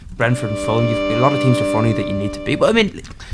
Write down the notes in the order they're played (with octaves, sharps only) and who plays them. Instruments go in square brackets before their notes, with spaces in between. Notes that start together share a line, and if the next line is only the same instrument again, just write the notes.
[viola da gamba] G2 D5